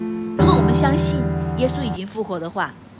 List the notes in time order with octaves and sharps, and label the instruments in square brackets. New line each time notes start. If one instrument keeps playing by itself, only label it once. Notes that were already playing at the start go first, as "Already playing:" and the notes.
Already playing: [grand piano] F3 A3
E2 D3 G3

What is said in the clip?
如果我们相信耶稣已经复活的话，